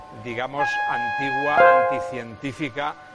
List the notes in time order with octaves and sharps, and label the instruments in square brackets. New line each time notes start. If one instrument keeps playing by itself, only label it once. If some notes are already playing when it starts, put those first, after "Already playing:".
[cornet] G#5
[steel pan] C5 F5